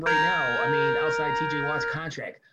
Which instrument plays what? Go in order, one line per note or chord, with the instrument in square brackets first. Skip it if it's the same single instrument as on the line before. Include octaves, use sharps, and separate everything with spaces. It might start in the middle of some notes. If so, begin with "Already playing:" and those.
[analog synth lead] A#4 [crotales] G6 G#6 F7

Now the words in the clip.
right now I mean, outside TJ Watt's contract,